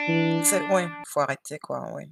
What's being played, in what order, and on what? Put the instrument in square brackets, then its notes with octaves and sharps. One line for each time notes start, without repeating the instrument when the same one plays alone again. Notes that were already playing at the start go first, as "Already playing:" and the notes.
Already playing: [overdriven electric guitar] D4
[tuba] E3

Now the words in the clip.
c'est ouais, faut arrêter quoi, oui.